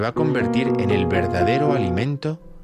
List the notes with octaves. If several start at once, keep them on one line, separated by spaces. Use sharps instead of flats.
B2
A#3
B2
G#4
F4
F4
B2